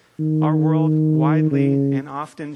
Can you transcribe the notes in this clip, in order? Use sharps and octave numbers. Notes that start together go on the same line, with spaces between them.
D#3
C#3